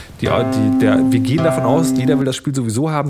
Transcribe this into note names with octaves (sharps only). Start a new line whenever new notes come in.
C3
C3